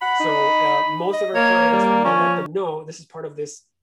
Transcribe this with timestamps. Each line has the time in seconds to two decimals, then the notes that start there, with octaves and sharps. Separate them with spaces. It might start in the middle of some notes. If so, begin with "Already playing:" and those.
0.02 F#5 B5
0.20 D#4
1.13 D#5
1.35 A#3 A#4 C#5
1.73 G3 D5
2.05 F3 C#4